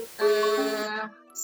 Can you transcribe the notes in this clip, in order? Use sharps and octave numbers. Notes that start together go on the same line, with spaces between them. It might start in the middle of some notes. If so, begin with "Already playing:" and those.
G#4
C#6
C#4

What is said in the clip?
eh,